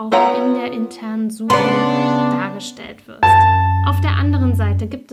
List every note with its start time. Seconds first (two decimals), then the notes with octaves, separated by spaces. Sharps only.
0.12 B3 F4 C#5 F#5 A#5
1.50 C#3 B3 D4 D5 C6
3.23 F#2 A5